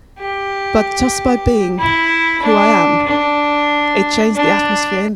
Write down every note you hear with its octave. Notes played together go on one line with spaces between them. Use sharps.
G4
E4
D4
D4
D4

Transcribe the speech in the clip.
But just by being who I am, it changed the atmosphere in